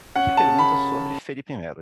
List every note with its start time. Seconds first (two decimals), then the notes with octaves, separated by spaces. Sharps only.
0.16 C#4 F#5
0.37 A5
0.44 C#3
0.59 B5